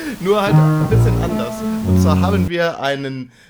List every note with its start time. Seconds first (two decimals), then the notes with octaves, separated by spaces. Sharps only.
0.50 D#3
0.89 A#1
1.33 A3
1.84 F#2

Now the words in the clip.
nur halt ein bisschen anders. Und zwar haben wir einen,